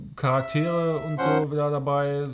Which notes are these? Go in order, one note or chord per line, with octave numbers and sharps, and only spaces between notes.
E5
F#2 F3 C#4 C5 F#5 C6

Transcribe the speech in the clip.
Charaktere und so wieder dabei.